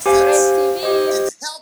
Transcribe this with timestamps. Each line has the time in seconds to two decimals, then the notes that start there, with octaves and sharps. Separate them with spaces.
0.06 G4 C5 F5 G#5
0.83 G4 C5 D#5